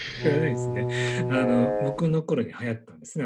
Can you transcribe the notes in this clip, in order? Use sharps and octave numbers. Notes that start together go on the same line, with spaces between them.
B2
G#2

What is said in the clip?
知らないですね。あの、僕の頃に流行ったんですね。